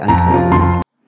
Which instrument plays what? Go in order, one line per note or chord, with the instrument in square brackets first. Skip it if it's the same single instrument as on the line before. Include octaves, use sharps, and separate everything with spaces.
[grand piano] F2 A#5
C3 F3 C4 F4
F2 C6